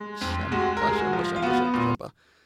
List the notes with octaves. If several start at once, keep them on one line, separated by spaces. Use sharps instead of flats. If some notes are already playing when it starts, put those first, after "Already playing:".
Already playing: G#3
F2
G#3 F#4
A#4
G#3
G#4
F#4
F3
F4
B3 F#4
A#2